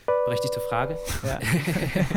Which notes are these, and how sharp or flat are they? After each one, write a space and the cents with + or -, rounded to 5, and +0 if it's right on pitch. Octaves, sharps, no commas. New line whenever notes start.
B4 +0 D5 +0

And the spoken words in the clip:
berechtigte Frage. Ja.